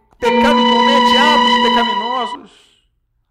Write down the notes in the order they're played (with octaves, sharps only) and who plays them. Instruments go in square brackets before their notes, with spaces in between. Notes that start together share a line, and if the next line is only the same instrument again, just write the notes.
[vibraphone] A#3 B4 A#5 [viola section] B5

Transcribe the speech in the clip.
pecado e comete atos pecaminosos.